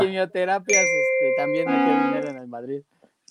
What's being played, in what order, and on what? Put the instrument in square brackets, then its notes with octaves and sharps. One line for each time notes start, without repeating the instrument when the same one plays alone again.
[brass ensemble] C5 [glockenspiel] C7 D7
[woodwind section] B3 C#4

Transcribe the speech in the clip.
quimioterapias, este, también metió dinero en el Madrid.